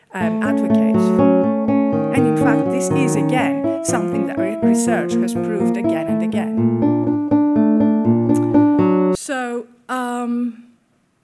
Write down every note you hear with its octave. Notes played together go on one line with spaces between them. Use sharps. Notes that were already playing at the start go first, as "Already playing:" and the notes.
A3
C#4
A3
F#3
C#4
A3
C#4
D#3
D#3
C#4
F#3
D#3
C#4
C#4
E4
F3
C#4
E4
A#3
F3
A#3
F3
A#3
E4
A3
A3
A#2
D4
D4
D4
A3
D4
A#2
D4
D4
F#3